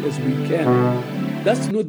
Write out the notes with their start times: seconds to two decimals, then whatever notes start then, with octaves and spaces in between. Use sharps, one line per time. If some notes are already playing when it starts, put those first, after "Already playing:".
Already playing: D3 G3 B3 E4 A4
0.65 B2
1.07 D3 F#3 A3 C4 E4